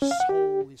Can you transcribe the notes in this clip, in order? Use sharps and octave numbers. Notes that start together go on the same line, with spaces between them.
C#4
F5
F#5
G4